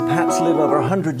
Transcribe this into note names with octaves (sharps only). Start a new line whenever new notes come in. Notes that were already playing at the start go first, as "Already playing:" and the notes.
Already playing: B3 E4
F#5
F#3 B3 E4 E5
A4
G4